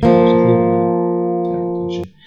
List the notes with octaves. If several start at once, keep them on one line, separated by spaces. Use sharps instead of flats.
F3 A#3